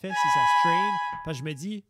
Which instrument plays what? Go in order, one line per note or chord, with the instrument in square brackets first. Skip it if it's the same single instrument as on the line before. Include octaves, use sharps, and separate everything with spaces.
[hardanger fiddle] G#5 B5